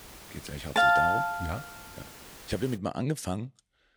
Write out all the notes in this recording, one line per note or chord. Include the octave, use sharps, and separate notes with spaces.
F5 A5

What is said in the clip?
geht es eigentlich hauptsächlich darum. Ja. Ja. Ich habe damit mal angefangen,